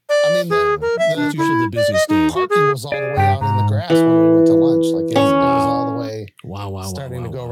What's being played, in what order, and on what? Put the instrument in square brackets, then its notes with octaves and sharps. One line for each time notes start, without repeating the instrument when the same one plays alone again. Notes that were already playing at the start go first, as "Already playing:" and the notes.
[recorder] D5
G#4
A#4
E5
D4
E4
D5
D#5
D#4
F#4
G#4
[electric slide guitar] G#4 D5
[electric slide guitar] G2 G4 [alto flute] G5
[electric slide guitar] G#2 [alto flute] A#5
[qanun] E3
C#4